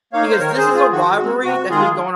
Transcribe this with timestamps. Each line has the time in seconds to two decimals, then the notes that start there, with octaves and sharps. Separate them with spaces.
0.13 A#3 D#4 C#5 F5
0.31 C5
0.39 D#3 A#4 C#5
0.57 G#4 C5
0.66 G#3 C4
0.74 F4 G#4
0.92 D#3 F#4
1.18 G#3 C4 F#4
1.44 C3 F#4
1.70 D#3 G#3 F4 G#4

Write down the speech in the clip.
because this is a rivalry that's been going